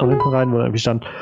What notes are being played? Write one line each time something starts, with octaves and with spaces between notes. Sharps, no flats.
F#4
G#4
B5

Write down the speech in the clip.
von hinten rein, wo irgendwie stand,